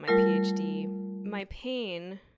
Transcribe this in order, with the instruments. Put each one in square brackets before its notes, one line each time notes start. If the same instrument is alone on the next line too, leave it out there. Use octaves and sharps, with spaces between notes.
[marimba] G3 A3 F4 A#4